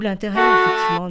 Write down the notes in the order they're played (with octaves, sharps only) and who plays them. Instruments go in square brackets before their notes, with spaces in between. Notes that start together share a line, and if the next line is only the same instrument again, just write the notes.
[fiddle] A3 [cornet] F#4